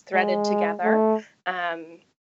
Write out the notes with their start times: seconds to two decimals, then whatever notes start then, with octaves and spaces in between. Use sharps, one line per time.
0.14 G#3
0.83 A3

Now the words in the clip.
threaded together. Um,